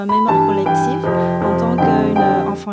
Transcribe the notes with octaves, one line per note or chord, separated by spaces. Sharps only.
B5
G2 E3 G3 A5
G2 E3 G3 G5
F2 C3 F3
F2 C3 F3
F2 D3 G3 C4 G5
F2 D3 G3 C4 G5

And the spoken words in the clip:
mémoire collective, en tant qu'enfant